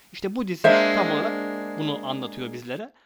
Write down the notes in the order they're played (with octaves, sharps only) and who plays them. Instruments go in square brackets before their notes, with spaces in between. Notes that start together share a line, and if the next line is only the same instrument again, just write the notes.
[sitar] G#3 A#3 D4 [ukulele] C5 E5